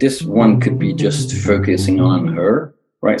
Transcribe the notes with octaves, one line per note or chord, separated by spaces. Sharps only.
E3
C3
B2
C3
E3
D3
C3
G2
F#2
G2
G2
B2
F#3
E3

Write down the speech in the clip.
this. One could be just focusing on her, right?